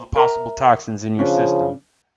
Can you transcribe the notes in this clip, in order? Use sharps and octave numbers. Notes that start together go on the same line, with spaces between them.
A#4 E5 A#5
C#3 F3 C#4 D4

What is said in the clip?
the possible toxins in your system.